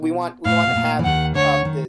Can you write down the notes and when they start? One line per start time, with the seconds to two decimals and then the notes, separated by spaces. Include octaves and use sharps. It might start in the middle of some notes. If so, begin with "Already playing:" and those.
Already playing: B2
0.45 A2 F5
0.67 B2
0.76 A#2
0.99 E3
1.05 D#2 D#3 F#5
1.35 D2 D3 C#5
1.65 D#3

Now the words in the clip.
we want we want to have um, the,